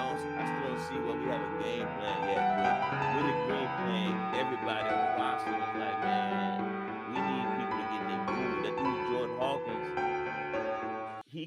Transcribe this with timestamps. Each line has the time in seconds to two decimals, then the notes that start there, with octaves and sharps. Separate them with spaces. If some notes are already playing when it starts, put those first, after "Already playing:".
Already playing: E2 G5
0.10 D3
0.39 E2
0.67 E2
0.95 D3
1.23 E2
1.51 E3
1.80 C#2
2.08 E3 A5
2.22 G5
2.36 G3 F#5
2.50 E5
2.58 F#5
2.64 C#2 G5
2.82 B5
2.92 C#3
3.02 A5
3.21 E3 B5
3.49 C#2
3.78 F#3
4.06 A2
4.33 A2 A5
4.62 A2
4.81 E5
4.89 A2 F#5
5.17 A2
5.46 A2 G5
5.75 A2
6.02 G3 F#5
6.31 G3
6.59 A2
6.88 A2
7.16 G3 A5
7.44 A2
7.71 A2 B5
8.01 G3
8.28 D2 C#6
8.56 E3
8.78 A5
8.84 D2 B5
9.12 E3
9.41 E3 A5
9.69 D2
9.97 D2 G5
10.26 D2
10.53 A2 C#5
10.82 A2